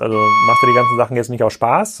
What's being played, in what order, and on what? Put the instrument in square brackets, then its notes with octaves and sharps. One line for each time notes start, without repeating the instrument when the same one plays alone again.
[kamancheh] C#6